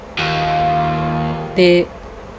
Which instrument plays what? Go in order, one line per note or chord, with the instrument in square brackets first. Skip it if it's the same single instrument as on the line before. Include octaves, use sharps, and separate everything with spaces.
[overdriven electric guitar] D#2 [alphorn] F4